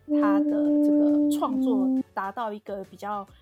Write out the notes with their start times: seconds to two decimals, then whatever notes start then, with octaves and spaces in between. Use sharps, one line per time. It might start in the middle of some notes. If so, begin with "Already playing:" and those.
0.10 D4
0.44 D4
1.47 C4